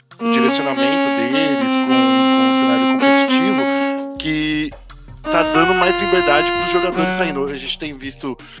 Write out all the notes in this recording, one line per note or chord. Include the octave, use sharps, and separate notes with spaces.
A#3
C#4
C#4
C#4
C4
C4
C#4
C4
C#4
D#4
F#4
F4
F#3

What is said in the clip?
o direcionamento deles com, com o cenário competitivo, que tá dando mais liberdade para os jogadores saindo. A gente tem visto